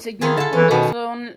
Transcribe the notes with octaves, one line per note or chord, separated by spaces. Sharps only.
D#3 E4 F4 G#4
D3 A4 A5
E3 C#4
B2 D#3 B3